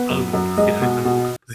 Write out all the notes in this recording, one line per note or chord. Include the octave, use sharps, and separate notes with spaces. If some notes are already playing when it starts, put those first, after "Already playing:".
Already playing: B3 B4
F#2
F#2
G#3 D#5
B2
B2